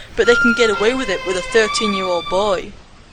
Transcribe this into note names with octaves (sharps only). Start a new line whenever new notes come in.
F6
C5
D6
D6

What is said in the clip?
but they can get away with it with a 13 year old boy.